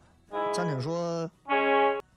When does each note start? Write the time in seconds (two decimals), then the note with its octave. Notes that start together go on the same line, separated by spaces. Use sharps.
0.33 G#2 G#3 E4
1.48 C#3 G#3 C#4